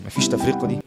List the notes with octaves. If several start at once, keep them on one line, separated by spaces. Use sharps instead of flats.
C3 G3 B3 E4 B5
G5
F#5
D3 G3 D5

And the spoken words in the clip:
مفيش تفرقة دي.